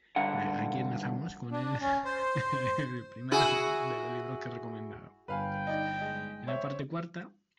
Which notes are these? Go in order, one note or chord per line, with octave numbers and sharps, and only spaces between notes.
C#2 G2 D3 F#5
D4
C#4
C5
E4 F#4 G#4
G1 B4 F5 G5 G#5
D#4 D5
G#3 D#5
C5 C#5 E5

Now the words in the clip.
Aquí enlazamos con el, primero de los libros que he recomendado. En la parte cuarta